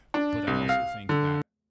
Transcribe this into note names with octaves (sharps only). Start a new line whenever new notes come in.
D4
C2
F5
D3